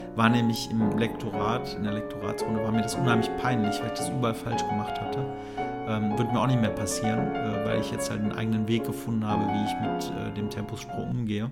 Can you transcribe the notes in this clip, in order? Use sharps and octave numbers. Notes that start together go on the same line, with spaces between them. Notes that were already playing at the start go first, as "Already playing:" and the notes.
Already playing: B2 F#3 B3 D4 F4
B2 G#3 C#4 G#5
F#2 D3 F3 G#3 B3
C#2 C#3 F#3 F#5
C#3 G#3 D4 D5
G#4
D2 C#3 G#3 C#4 F4 A4
C#5
F5
F2 F3 A3 C#4 F4
G#4
F#4
C#3 G#3 B3 D4 F#5
F5
D5
F2 D3 F3 A3 C#4 F#5
G#2 F#3 B3 G#5
F#5
F5
G#2 G#3 C#4 F#5
B2 A3 C#4 F#5
F#5
C#2 C#3 G#3 B3 F4 G#5
F#5
D5
F2 D3 F#3 A3 C#5
C#5
D5
F#5
C#3 F3 A3 C#4 F4 F#5
F5
D5
C#2 C#3 F#3 C#5
C#5
B2 A3 F4 F5
C#3 G#3 C#4 F4
F2 F3 G#3 D4 G#5
F#5
F#5
C#2 C#3 F3 B3 F5
C#2 B2 G#3
F#3 B3 F5